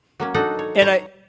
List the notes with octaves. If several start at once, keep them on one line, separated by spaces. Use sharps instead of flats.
F#3 A#3 C#4
D4 D#4 F#4 A4 F#5
C#5
C#5 A#5